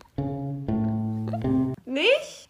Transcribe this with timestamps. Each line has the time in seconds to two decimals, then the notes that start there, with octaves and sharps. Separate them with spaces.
0.18 C#3
0.68 A2
1.44 C3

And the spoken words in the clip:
nicht?